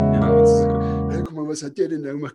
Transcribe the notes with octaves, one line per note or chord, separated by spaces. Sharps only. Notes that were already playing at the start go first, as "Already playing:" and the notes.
Already playing: E2 C#3 E3 G#3 C#4 E4 F#4
A#3